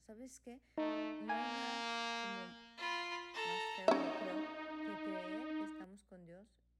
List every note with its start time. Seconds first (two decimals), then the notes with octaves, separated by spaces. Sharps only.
0.78 A3 D#4
1.29 A#3 G#5
2.77 F4 B5
3.33 A4 A#5
3.88 C#4 D#4 E5